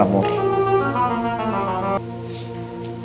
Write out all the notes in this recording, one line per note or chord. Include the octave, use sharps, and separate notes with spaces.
G#4
G4
G4
G4
C#4
B3
A#3
A#3
A3
G3
F#3
G3